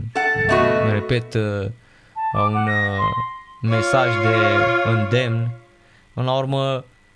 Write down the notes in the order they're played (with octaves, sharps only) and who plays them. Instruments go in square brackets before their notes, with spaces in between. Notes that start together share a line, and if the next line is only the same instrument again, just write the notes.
[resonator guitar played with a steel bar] A4 F#5 [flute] A6
[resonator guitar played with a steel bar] A3 B3 F#4 [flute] D#5
[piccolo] A5
D6
F#5
A#6
C6
[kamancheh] F4 C#5